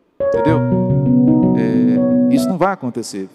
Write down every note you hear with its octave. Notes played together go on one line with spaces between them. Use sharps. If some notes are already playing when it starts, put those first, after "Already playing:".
C#5
A#4
B2
F#3
C#3
B3
D#4
F#3
B3
C#5
B3
E5